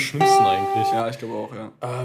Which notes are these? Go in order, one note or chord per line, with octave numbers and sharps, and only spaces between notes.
G4